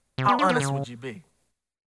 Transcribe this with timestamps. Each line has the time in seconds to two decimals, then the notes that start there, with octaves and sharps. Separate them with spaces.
0.18 C3
0.28 B3
0.39 D4
0.49 B3
0.60 C#3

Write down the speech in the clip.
How honest would you be?